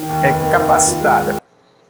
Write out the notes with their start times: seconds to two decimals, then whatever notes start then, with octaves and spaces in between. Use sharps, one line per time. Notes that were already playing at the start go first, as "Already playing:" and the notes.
Already playing: D#3
0.09 D#2
0.24 F1
0.39 A#3
0.55 D#3
0.70 D#2
0.85 F4
1.01 G#3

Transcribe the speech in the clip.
é, capacitada.